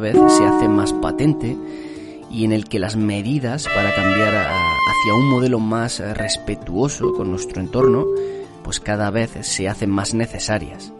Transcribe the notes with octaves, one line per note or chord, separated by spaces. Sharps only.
D#4 F#4
D5 E5
C6
E5
F#4
G4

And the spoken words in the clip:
vez se hace más patente y en el que las medidas para cambiar hacia un modelo más respetuoso con nuestro entorno pues cada vez se hacen más necesarias.